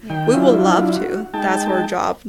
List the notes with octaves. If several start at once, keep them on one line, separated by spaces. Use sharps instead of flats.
D#3 G5
F#3 D4 E4 F4
F#4
G#3 D#4 G5 A5